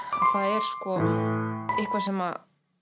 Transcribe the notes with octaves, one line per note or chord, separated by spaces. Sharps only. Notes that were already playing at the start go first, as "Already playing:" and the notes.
Already playing: B5
D6
C6
A2 E3
B5